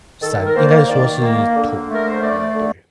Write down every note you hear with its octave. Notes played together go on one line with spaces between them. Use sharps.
D#3 A4
A#4
A#3 C5
D5
D#3 D5
A#3
D3
A3
A#4
C5
A3 D5
D3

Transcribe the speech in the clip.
山，应该说是土。嗯，对，